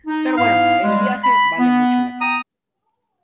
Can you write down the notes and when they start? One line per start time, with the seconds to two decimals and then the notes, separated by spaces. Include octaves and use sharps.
0.07 D#4
0.37 G#2 B3 E4 F5
0.84 G3 G#3
1.22 B5
1.58 B3
2.20 G5 A#5 D#6